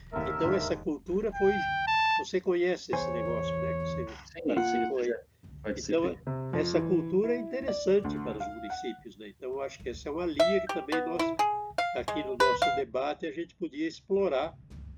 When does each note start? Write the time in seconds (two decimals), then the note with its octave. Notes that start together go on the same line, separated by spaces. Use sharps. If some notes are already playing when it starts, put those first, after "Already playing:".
0.13 D#2 A3 A#4 E5
0.43 D#2 G#2 D3
1.34 G5
1.87 A5
2.93 E2 C5 C#5 G#5
4.57 A#3 F4 F#5
6.27 C3
6.53 F2
6.75 E3
7.23 E4
7.68 D5
8.04 D2
8.40 F5
8.70 F#5
10.40 E5
10.69 G4
10.92 B3
11.19 E4
11.39 G#4
11.78 F5
12.08 G#3
12.40 B4
12.62 F5